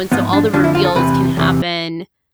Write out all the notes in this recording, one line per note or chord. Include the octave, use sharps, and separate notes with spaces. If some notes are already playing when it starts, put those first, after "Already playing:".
G#2 F3 B3
D4
F2 D3 F3 D4
E4
F4
A4
E2 C3 E3 B4
E2 C3 E3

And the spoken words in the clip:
And so all the reveals can happen